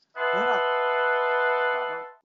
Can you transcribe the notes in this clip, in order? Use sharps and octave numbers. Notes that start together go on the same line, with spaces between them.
B4 D#5 E5 F#5 A5 C6